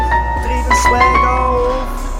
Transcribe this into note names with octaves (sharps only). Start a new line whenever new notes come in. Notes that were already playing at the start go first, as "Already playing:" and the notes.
Already playing: A5 A6
A#5 A#6
B5 B6
B5 B6
C6 C7
C#6 C#7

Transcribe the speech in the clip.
dreh den Swag auf,